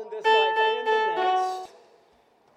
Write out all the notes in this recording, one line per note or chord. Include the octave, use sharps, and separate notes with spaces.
A4
A4
A4
F#4